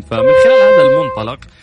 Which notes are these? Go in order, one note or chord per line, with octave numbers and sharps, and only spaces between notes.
C5